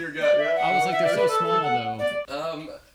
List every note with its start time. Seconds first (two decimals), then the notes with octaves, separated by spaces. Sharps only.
0.21 D5
0.39 E5
0.56 F#5
0.92 E5
1.04 D5
1.16 B4
1.28 A4
1.45 A4
1.63 F#5
1.99 D5